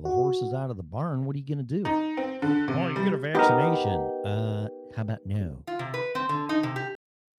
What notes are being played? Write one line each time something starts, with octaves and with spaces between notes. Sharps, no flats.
F#4
D#4
C4
D3
C3
G3
B3 D#4 G4 A#4
F4
C3
B4
C4
D3
D#4
C3
G4